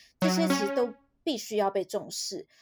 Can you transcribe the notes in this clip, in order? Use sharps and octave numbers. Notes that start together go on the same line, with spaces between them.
F#3
C#4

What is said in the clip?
这些其实都必须要被重视，